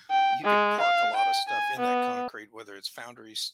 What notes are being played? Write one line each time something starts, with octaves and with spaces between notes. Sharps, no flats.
G5
G#3
F5
G5
G#5
B3